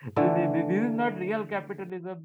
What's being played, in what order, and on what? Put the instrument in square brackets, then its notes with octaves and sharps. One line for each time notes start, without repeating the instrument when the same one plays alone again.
[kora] D3 E3 A3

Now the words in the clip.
this is not real capitalism.